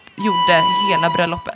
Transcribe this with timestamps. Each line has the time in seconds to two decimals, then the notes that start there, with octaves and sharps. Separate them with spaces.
0.23 B5